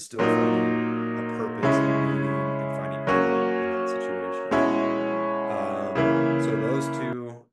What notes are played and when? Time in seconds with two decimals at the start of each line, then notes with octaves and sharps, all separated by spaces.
0.19 A#2 F#3 A#3 D#4
1.63 C#3 G#3 C#4 E4
3.07 F#3 A#3 C#4 F#4
4.51 B2 G#3 C#4 E4
5.95 C#3 E3 A#3 E4